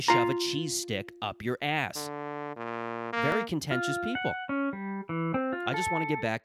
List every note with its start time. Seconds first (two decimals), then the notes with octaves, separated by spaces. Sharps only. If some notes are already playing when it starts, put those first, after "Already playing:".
0.08 F4 A#5
1.96 D3
2.56 A#2
3.13 A#3
3.71 F4
4.15 F#5
4.49 C#4
4.73 G3
5.09 E3
5.34 C4
5.53 F4
5.74 A4